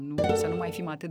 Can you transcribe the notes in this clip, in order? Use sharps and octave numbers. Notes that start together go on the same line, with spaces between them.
D5
F#5
A4